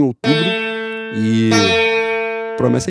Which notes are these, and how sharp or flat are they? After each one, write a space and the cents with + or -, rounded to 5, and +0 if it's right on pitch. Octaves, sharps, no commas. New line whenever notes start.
A3 +20
A3 +40